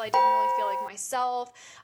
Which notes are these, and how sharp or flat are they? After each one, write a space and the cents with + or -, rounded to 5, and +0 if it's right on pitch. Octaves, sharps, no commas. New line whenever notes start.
C5 +0 G5 +0 B5 -40